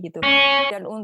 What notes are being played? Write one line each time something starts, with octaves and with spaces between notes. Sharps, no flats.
C#4